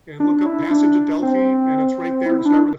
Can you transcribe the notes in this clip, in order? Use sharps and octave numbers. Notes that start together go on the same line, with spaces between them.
D4
E4
D4
C4
E4
D4